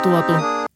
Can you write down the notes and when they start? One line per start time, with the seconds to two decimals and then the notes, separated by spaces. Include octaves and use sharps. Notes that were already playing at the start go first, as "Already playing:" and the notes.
Already playing: C4 D#4 G4
0.38 A#3 D4 G#4 D#6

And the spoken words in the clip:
tuotu